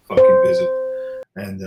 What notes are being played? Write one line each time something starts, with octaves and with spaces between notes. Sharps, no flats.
C5